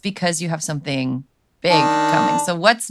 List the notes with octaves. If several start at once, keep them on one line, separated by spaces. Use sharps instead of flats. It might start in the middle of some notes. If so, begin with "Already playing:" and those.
D#3 D4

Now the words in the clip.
because you have something big coming. So, what's